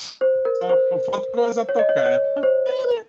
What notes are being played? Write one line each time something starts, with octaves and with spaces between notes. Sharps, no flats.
C5
A#4
C5
C#5
D#5
C#5
C#5
C5